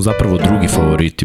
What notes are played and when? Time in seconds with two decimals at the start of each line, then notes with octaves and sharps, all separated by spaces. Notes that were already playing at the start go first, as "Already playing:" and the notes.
0.10 B4 D5
0.39 F3 G#3 A3 C#5 F5
0.72 F#3 G3 C#4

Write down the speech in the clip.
zapravo drugi favoriti